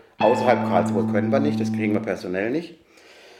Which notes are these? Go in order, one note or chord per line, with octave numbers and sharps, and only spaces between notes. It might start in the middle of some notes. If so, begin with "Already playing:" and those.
A2 G#5 A5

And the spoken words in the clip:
außerhalb Karlsruhe können wir nicht, das kriegen wir personell nicht.